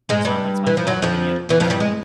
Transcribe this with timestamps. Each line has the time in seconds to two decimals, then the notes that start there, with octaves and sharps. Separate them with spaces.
0.09 G#2 G#3
0.25 G2 G3
0.67 E3
0.77 F3
0.87 F#2 F#3
1.02 F2 F3
1.49 E2 E3
1.60 F2 F3
1.70 G2 G3
1.80 G#3